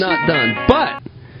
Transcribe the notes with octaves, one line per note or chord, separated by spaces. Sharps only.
A#4
B2
G#4
B2 C#4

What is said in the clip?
not done. But